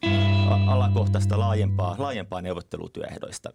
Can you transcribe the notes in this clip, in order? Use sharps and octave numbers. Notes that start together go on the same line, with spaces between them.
G2 E4